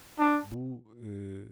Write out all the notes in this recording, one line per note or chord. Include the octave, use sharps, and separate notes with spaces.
D4